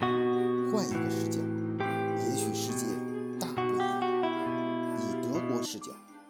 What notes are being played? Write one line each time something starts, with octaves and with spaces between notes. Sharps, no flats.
B2 F#4
A2 E3
A2 E3 G4
B2
B2 F#4
G4
F#4
E4
B2
B2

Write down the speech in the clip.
换一个视角，也许世界大不一样。以德国视角，